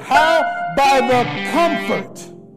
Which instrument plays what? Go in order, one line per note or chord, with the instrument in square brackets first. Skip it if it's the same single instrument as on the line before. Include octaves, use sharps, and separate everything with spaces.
[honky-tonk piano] F5 F#6
[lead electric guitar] F#4
B2 D3
G3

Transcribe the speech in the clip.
How? By the comfort